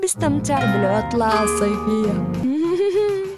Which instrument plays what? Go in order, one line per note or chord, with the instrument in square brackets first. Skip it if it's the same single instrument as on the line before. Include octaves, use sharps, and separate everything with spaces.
[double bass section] A#1 G#2
[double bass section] B2 C4 [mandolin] F4 A#4
[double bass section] D#2
[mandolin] G#4 C6 D6
[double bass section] G1 F3 A#3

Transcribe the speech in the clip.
بيستمتع بالعطلة الصيفية.